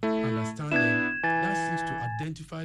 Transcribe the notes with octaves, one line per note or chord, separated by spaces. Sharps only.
A3 E4
B3 D4 E4 G#6 E7
E3 G#5 A6